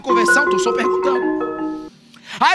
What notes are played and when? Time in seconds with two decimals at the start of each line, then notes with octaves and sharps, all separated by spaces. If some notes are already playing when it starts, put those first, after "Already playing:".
0.09 F4 C6
0.28 C5
0.47 F#4
0.66 A#4
0.84 F#4
1.03 F#4 A#5
1.15 D#5
1.22 D#4
1.41 A#4 D#5
1.58 D#4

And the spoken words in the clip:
conversão? Estou só perguntando. Há